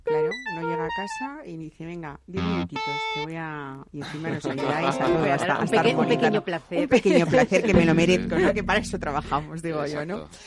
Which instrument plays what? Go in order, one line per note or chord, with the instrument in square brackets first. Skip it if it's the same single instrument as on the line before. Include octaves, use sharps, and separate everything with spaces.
[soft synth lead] A#4
B6
A5
A#4
A#5
A5
[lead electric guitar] F2
A4
[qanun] A4 A#4 D5
C#5 E5
C4 C#5
A3 A#3 F4 G4
[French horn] C3 [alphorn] F4
[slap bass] D#1 G2 F#3 A#3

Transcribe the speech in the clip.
Claro, uno llega a casa y dice, venga, diez minutitos, que voy a... Y encima nos ayudáis a todo, Claro, hasta, un hasta peque- un armonizarlo. pequeño placer. Un pequeño placer que me lo merezco, ¿no? Que para eso trabajamos, digo yo, ¿no?